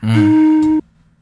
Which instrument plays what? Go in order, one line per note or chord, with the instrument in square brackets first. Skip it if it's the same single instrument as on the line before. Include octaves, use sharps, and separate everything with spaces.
[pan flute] D#4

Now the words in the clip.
嗯，